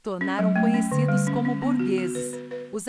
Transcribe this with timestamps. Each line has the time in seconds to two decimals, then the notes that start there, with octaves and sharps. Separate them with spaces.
0.21 C#4
0.39 F#3
0.56 A3
0.74 C#4
0.92 D3
1.08 G3
1.27 C#4
1.45 C#4
1.62 B3
1.79 F#4
1.98 F#4
2.15 B4
2.33 B4
2.51 B4